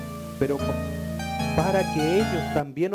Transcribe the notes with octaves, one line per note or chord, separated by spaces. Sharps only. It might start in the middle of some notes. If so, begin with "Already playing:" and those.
Already playing: E2 C#3 E3 A3 D5
E2 C#3 E3 A3 D#5
G5
E2 C#3 E3 A3 G#5
G#5
G#5
F#5
F#5
E2 C#3 E3 A3 F5